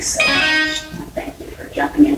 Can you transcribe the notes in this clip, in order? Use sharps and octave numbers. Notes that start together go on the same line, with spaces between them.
D#5
C#4
F#4
D#4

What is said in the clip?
So uh, thank you for jumping in.